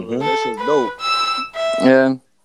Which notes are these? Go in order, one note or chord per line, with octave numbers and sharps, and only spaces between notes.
A4
B4
E6
E5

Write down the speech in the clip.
Mhm. That shit's dope. Yeah,